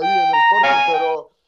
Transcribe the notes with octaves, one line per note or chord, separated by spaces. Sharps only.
G5
A#5
A#5
C#5 F5 G#5
G5